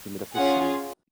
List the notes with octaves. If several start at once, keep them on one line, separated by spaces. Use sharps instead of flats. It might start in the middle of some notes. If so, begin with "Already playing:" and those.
C#4 F4 G#4 F#5